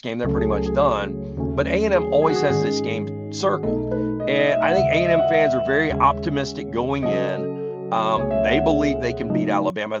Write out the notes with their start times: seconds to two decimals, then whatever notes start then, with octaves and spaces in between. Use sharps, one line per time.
0.23 C#2 C#3 F#3 A3 C#4 A4
0.33 A4
0.37 G#4
0.52 G#4
0.66 G#4
0.81 G#4
1.37 D#2 C#3 F#3 A3 C#4
1.94 G#4
2.22 G#4
2.29 F#4
2.36 G#4
2.50 G#2 D#3 G#3 C#4 G#4
3.41 F#4
3.52 G#4
3.63 B1 B2 A3 D#4 A4
3.91 B4
4.20 D#5
4.34 D#5
4.48 E5
4.62 F#5
4.76 D#2 C#3 G#3 E5
4.91 D#5
5.05 E5
5.18 F#5
5.34 E5
5.90 D#2 C#3 G#3 C#4 G#4
7.03 C#3 F#3 C#4 F#4 A4 D#5
8.16 C#2 B2 A3 C#4 G#4 C#5
8.31 E5
8.44 F#5
8.59 E5
9.29 C#3 F#3 A3 D#4